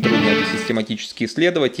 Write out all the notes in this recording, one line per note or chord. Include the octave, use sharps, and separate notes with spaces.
A3
D4
A3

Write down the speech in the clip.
трудно это систематически исследовать.